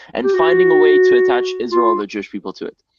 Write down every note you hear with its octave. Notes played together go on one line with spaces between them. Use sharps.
G4
F#4
F4